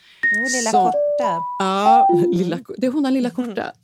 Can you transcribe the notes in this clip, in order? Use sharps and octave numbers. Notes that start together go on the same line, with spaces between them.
A#6
F#5
D5
B5
G5
F4